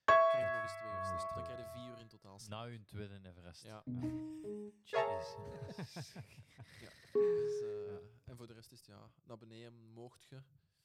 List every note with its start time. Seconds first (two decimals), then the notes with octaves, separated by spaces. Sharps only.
0.08 E5 C#6 G#6
3.87 B2
4.03 D#4
4.44 G#3
4.93 G#4 A#4 C#5 E5 A5 A#5
7.15 G#4